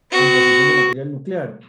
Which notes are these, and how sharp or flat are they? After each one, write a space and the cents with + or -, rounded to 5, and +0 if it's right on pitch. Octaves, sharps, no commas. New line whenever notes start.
C4 -45 F#4 +0